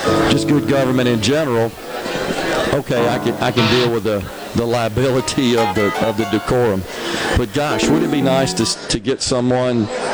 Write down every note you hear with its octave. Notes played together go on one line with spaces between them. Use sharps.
G1 E4 A4 C#5 D#6
D2 G#2
C3 D#3 E3
D#4
C4 F4 G#4 A#4
E4 A4 D#5
A4 F#5 G5
C#5 F5 F#5
E4 G#4 A#4 E5 A5
A#3 D4 E4 F4 G#4 B4
C#4 F#5
F3
F#4 F#5
B5 D6